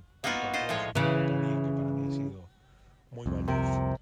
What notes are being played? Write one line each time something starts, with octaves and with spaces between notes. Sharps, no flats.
A#3 B3 D#4 F4 F#4 A#4
F4 C5 D#5
A2 F3 G#3 C#5
C#3 E3
C2 F2
C3 C4 A#4